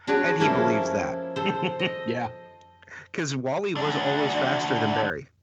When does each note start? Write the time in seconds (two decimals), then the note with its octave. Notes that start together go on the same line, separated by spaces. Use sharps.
0.07 D4 F#4 G#4 B4 C#5 D5
0.40 F3 A#3 C#4 E4 A4
1.36 A4 C5
1.79 D#5
3.76 D2 D4